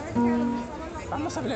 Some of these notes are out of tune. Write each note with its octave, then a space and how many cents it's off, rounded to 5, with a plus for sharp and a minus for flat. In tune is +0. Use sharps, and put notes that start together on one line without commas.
A#3 +35